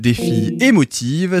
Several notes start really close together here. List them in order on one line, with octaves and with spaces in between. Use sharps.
A#3 F3 E3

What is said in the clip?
des filles émotives.